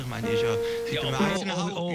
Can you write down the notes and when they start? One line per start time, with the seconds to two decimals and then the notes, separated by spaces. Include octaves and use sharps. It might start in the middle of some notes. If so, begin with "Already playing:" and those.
0.23 A#3
1.19 G3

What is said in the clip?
Ich meine, die ist ja seit ja, dem Eisenhower...